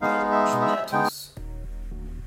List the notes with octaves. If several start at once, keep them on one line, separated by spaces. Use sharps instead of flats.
G#3 B3 D#4 F5
E5
E5
G#3 B3 D#4 G5